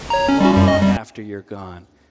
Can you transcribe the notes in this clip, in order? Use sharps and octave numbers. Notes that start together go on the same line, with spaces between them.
C#5 A#5
C#4
G3 C#4 F#4
F#2 G3
D#5
G3